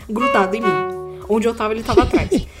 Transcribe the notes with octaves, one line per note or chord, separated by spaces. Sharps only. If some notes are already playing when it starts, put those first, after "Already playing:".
C#5
F#4